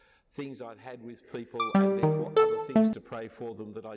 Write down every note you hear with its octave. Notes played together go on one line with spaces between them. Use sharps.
D6
G3
D#3
A4
A3